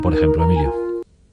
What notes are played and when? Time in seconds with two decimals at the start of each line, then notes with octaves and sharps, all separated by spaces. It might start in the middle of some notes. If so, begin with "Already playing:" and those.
Already playing: D#4
0.10 A#4
0.38 A#4 A#5
0.55 G#5
0.65 F4